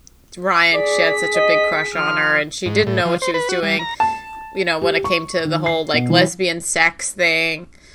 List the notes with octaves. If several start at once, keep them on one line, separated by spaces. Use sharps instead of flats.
G#4 D5 B6
D#5
F3 F6
G#2
A2
F3
C5
B4
F#4
G3
A#5
A5
G4
C#6
D#3
C7
B2
E3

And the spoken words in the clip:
Ryan 'cause she had such a big crush on her and she didn't know what she was doing you know when it came to the whole like lesbian sex thing